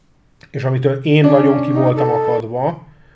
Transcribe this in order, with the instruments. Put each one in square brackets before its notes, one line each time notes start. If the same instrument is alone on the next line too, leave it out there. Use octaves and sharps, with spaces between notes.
[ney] C#4 [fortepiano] D4
[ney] D#4
A4